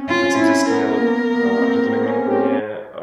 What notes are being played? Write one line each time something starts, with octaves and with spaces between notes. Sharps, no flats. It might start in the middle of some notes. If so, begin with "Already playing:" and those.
Already playing: C4 C#4
F4
E4
B3 A#4
A#3
B3
C4
C4
C#4
G4